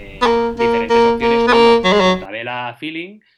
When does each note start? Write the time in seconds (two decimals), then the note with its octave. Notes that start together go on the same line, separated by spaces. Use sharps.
0.22 B3
0.26 A#3
0.59 A#3
0.90 A#3
1.22 A#3
1.47 B3
1.53 A#3
1.84 F#3
1.93 G#3
2.00 F#3